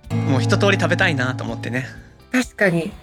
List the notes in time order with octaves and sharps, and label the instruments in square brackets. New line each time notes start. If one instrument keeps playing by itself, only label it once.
[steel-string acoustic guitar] A2 E3 A#3 C#4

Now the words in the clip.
もう一通り食べたいなと思ってね。確かに。